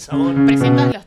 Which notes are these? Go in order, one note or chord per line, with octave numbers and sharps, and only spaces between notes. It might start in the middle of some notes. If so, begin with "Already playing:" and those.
C#3
C#3
B2